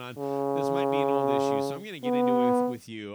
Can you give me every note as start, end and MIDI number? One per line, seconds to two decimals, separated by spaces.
0.18 1.78 49
2.04 2.71 59